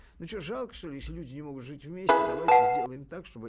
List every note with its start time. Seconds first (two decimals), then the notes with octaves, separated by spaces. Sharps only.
2.09 E4 G#4 B4
2.48 B4 F#5 A5